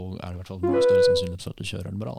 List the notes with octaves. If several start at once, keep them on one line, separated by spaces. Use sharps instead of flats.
F4
C#4
B4